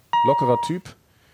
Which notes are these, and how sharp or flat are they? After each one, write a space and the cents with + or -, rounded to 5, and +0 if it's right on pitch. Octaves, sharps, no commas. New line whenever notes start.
A#5 +25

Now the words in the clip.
lockerer Typ